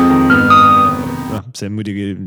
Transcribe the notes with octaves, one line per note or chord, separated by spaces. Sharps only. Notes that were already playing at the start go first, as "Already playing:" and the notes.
Already playing: F2 G#3 C4 D#6
D#3
B3 F6
D#6